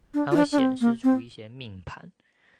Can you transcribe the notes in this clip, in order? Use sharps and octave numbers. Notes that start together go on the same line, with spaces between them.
D4
F4
D4
D4
C4
A#3
C4